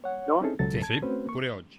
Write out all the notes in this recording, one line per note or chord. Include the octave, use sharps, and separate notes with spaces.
C#5 F#5
C4 C#4 D#4 E4 G#4 A4
C#2 B2 F#3 A4 A6
A5 G#6
A3 C4 C#4 F#4 B4 C5
A#3 C#6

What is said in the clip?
no? Sì, pure oggi.